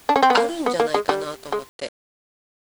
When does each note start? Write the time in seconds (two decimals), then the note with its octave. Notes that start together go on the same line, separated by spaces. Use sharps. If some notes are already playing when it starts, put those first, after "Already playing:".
0.09 D4
0.16 C#4
0.23 C4
0.30 B3
0.37 A#3
0.66 B3
0.80 A#3
0.94 G#3
1.09 G3
1.52 G#3